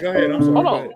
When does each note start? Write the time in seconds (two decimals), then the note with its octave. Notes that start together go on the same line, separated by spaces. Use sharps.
0.15 D4 C5
0.39 D3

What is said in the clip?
go ahead. I'm sorry. Hold on. ahead.